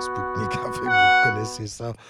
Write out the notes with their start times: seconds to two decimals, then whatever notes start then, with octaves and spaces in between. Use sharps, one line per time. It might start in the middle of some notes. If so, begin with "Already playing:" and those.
Already playing: B3 F#4
0.86 F#5